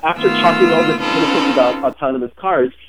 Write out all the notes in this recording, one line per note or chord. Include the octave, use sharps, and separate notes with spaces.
D#3 A3 B3 F4 E6
C4 C#4 D#4 F4 A4 B4